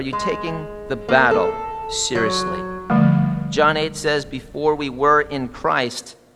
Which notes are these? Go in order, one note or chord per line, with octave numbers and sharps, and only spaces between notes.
G#3
A#3
A4
F#3
D3 F3 G3 A3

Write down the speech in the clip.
you taking the battle seriously? John 8 says, Before we were in Christ,